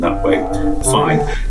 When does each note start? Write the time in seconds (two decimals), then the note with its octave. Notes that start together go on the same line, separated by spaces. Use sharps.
0.02 G2
0.26 G2
0.34 F#2
0.49 G2
0.65 G2
0.85 C3
0.95 D3
1.06 D#3
1.16 D3